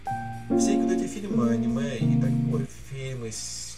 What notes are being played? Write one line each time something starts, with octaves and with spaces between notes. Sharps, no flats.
A#2 G5
A#3 C#4 F4
A3 A#3
C3 D#3 A#3